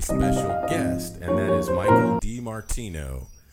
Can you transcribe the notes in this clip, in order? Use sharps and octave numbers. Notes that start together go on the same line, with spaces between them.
C3 D#3 G3 D#5
F5
D#5
F5
D#5
G#2 F3 C4
G2 F3 A#3 C#5
C#5
C5
C5
A#2 F3 A#3 C#4 A#4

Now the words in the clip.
special guest, and that is Michael DiMartino